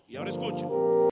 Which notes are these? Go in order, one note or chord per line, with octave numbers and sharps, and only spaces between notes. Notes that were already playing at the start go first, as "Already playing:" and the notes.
G2 D3 F3 A#3
A#2 F3 C4 G4 A#4